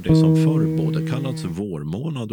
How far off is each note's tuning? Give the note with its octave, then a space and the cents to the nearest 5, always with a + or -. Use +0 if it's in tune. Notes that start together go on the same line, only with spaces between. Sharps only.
D#3 +40